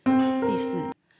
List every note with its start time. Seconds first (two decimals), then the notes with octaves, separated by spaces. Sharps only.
0.06 C4
0.42 A#4